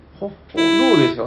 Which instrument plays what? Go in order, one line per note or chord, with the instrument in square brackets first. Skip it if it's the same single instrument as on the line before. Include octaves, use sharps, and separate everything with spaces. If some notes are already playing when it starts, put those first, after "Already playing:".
[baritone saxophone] E4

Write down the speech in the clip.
ほどうでした？